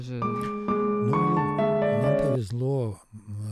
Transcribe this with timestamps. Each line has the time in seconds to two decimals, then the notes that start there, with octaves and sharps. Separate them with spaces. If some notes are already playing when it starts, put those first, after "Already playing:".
0.22 G#3 D6
0.68 G#3 D6
1.13 D3 C#6
1.37 A5
1.58 G#3 E5
1.82 D5
2.04 C#4 D5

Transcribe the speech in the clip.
же... Ну, нам повезло,